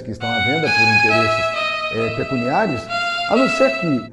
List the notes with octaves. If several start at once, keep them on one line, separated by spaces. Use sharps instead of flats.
F#5
G#5
E5
D#5
E5
F5
E5